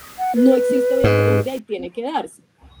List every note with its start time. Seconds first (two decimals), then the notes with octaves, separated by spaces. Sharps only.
0.19 F#5
0.36 B4
1.04 G#2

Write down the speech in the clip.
no existe hoy en Colombia y tiene que darse.